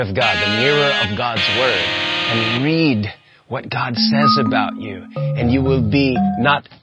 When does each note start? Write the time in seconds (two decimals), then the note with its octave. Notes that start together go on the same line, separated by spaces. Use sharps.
0.21 G#3
1.37 F3 D#4
3.97 A3
4.22 D#6
4.46 C4
5.16 D3
5.42 F2
5.66 D#3
6.16 G3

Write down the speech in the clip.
of God, the mirror of God's Word, and read what God says about you. And you will be not